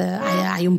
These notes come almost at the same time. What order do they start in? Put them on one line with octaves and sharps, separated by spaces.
C#4 D#4 C#5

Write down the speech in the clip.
hay, hay, un